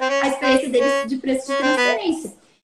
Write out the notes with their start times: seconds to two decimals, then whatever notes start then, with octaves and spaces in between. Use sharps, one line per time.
0.01 C4
0.09 C#4
0.43 C4
0.79 C#4
1.48 C#4
1.62 C4
1.77 B3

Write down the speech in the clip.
a experiência deles de preço de transferência.